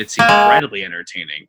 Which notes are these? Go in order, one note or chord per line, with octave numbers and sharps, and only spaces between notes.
A#3
G#3